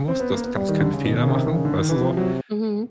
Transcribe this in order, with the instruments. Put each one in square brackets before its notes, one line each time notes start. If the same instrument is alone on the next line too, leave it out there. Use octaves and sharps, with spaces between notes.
[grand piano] C4
B3
A#3
B3
[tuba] G3
[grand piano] D#3
D3
C#3
[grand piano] B2 [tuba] D#3
[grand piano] C#3
C3
C#3
D3
D#3
E3
[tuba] C3 [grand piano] F3
[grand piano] F#3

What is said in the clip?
musst, du darfst keine Fehler machen, weißt du so. Mhm.